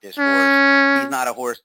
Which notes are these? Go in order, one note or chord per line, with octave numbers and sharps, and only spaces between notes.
C#4